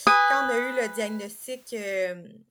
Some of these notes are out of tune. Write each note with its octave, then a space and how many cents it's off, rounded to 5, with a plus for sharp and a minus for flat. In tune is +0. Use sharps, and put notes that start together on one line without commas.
B4 +0 G#5 -30 D#6 +0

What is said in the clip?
quand on a eu le diagnostic, euh,